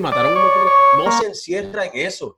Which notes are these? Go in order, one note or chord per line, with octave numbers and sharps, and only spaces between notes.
D5
C#5
C#5
A#3